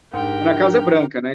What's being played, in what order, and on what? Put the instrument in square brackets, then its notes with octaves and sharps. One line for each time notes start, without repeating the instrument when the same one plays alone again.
[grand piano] G#2 [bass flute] D4 [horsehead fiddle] G4 A#4 [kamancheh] G5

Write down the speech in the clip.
na Casa Branca, né?